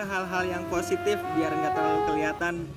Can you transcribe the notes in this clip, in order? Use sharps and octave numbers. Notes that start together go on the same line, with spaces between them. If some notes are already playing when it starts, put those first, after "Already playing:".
E4
F4
F#4
G#4